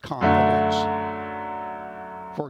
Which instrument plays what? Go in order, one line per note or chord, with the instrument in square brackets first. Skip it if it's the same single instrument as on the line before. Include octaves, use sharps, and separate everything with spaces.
[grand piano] F#2 D3 A3